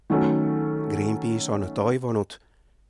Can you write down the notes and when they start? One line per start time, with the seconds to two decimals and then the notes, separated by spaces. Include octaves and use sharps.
0.10 D#3 F#3 A3 C#4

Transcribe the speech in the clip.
Greenpeace on toivonut,